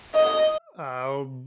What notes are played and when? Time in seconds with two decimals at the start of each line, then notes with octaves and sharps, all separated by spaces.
0.14 D#5